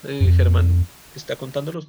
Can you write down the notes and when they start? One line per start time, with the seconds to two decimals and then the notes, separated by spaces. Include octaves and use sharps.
0.20 F#2
0.26 F2